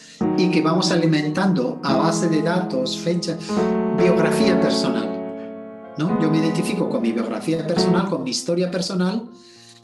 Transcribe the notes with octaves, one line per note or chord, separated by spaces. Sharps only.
D#3 F#3
E3 G#3
G#3
F#3 A3
F#3 A3
A3 C#4
G#3 B3
F#3 A3